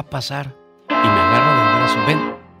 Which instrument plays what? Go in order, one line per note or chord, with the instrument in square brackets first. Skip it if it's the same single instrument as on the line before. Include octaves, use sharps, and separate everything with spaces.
[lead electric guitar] A#2 D4 [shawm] C5 [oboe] E5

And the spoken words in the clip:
a pasar? Y me agarra del brazo, ven,